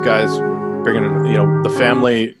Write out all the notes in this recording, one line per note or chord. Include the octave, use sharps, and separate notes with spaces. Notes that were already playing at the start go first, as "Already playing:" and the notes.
Already playing: D#3 G#3 C#4 F#4
C#4
G#3
G#3
C#4
G#4
D#3 G4
D#3
D#3
D#3
C#4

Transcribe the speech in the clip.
guys bringing it. You know, the family.